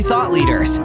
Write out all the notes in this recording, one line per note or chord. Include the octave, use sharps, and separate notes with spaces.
G4
F#4
F4
E4
D#4